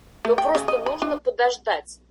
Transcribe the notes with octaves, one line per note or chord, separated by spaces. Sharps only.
A3
G5
C#3
D#5
B5
D4